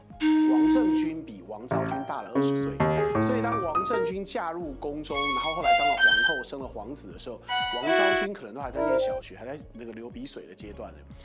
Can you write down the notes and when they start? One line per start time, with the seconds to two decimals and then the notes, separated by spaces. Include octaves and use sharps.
0.21 D#4
1.71 A1
1.91 G5
2.35 C#3
2.80 D#2
2.98 G#4
3.15 A2
3.52 D6
3.75 D#6
3.93 A#4
5.15 C#6
5.66 F5
6.01 G6
7.49 F#5 B5
7.83 E4 F#4
8.76 E4 A#4 D5
8.89 C5
9.02 G5